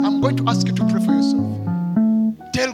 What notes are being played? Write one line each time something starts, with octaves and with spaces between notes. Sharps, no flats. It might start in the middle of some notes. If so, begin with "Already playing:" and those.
Already playing: C#4
B2
F#3
A3
C#4
G#2
F3
A3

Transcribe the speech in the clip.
I'm going to ask you to pray for yourself. Tell